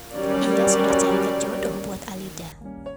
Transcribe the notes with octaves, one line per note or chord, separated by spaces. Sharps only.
F#3 G3 C#4 A#4 D5